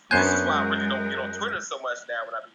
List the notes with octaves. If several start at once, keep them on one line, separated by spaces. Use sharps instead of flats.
F#2 B3 C#4 D4 C5 G#5 F#6 G6
G#3 A#4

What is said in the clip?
this is why I really don't get on Twitter so much now when I be